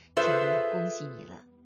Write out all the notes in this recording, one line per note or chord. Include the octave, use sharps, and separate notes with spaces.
F4 G#4 A4 B4 C5 E5